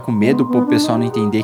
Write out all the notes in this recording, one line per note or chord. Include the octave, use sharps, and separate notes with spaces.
G#3
B3
B3
D4
D#4
G4
G#4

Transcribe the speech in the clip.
com medo pro pessoal não entender